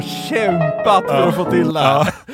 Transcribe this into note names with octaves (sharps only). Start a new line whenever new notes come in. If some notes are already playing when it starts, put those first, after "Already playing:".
Already playing: D3 F3 G#3 C#4 F#5
E5
F5
E5
D#5
E5
D#5
A#4
B4
C5
C#5
B2 G#3 B3 D#4 A4